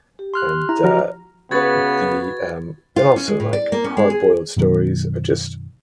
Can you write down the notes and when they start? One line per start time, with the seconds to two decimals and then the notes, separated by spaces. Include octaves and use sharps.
0.19 G4
0.34 C6 F6 F#6
0.69 E4 A#5
0.84 F3 F#4 A#5 F6
1.51 C#3 B3 F#4 B4 G#6 A6
2.96 F4
3.16 C#4
3.28 G#3
3.40 A2
3.53 D5
3.72 A#3
3.84 C#4
3.97 G#3
4.10 G#4
4.57 F#2 B2 D#3 F#3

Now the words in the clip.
and uh, the um, and also like hard boiled stories are just